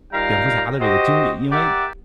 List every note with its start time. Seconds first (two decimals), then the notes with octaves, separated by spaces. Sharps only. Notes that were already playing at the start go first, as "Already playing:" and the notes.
0.12 D#3 G3 F4 F5 G5 A#5
0.80 F#4 G4 C5 D#5
1.51 G4 A#4 D5 E5 F#5